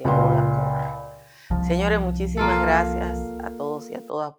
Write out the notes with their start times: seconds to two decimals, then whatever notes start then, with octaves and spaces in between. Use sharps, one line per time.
0.05 C#2 A#2 C6
1.50 C2 F3
2.37 A#3 F4 A4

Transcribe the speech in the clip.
la bola corra? Señores, muchísimas gracias a todos y a todas